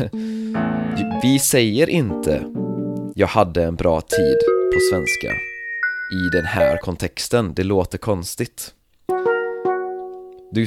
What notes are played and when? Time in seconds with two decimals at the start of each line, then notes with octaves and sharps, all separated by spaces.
0.13 A3
0.54 A1 E2
0.93 F5 E7
1.11 C#5 G#5
2.09 A#3 D4 G4 A#4
2.55 B2 F#3 G3 D4 A4
2.78 D4
4.12 A#4
4.48 F#4
4.73 B6
5.07 D7
5.30 A#6
5.83 F#6
6.32 A6
6.60 D5
9.09 F#4
9.26 A#4
9.65 F#4